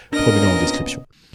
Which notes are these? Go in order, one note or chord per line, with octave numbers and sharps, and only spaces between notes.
A#2 B3 C#4 D4 A#4 D#5 A#6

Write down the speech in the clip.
promets-le en description.